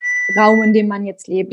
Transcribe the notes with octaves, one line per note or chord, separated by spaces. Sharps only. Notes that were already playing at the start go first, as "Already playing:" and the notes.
B6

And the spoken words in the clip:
Raum, in dem man jetzt lebt.